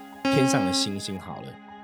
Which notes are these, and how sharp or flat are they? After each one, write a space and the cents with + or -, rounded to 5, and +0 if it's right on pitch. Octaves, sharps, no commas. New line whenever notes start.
C#4 -40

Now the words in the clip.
天上的星星好了，